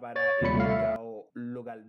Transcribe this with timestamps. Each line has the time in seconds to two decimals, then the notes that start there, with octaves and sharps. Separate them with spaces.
0.16 C#5 A6
0.41 D#2 C3 G3 F4 B5 C#7
0.57 A3 F5
0.70 E5